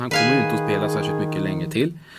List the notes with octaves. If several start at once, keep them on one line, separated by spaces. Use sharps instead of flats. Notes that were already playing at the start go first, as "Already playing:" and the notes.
D#3 G#4 B4 F5 G#5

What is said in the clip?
Han kommer ju inte att spela särskilt mycket längre till.